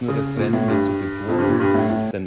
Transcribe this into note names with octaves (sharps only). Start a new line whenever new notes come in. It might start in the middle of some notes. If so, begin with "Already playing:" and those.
C#3
A#2
A2
G2
F2
G2
A#2
G2
A2
A2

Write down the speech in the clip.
nur das Trennende zu betonen. Denn